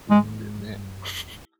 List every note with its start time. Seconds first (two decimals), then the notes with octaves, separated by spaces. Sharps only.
0.10 G#3